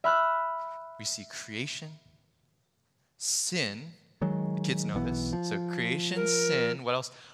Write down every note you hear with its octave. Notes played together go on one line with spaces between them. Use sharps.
E5 B5 F6 F#6
D#3 F#3 G#3
B1 E3 B3
F3
A#4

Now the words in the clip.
We see creation, sin, the kids know this. So, creation, sin, what else?